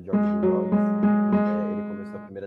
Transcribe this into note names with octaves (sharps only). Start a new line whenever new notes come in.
G#3
F#3
G#3
G#3
G#3